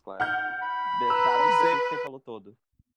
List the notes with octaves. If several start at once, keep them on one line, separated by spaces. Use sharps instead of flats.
F#5 F6 G6
B5
B4 A#5 E6